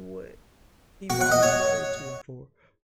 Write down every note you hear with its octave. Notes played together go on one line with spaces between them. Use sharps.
F#4
F#5
D#5
C#5